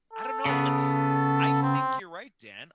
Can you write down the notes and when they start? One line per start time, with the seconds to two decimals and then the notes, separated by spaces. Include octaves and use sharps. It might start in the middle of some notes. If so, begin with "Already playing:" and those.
0.13 A4
0.45 C#3 B3
1.63 C4